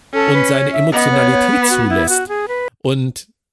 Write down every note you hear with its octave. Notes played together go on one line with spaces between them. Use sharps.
C#4 A4
B4
C#5
E5
B3 D#5
C#5
C#5
B4
F#4
E4
F#4
G#4
B4